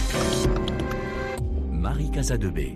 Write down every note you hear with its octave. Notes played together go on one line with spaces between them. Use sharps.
D2 B2 E3 F#3 C5 D5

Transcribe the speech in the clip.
Marie Casadebé.